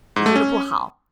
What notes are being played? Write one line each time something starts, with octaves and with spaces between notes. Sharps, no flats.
G#2
A3
C#4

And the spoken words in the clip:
我觉得不好，